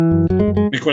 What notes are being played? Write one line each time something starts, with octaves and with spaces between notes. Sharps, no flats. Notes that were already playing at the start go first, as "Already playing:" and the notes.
Already playing: E3
F#2
F#2 F#3
G#3
F#2
G#3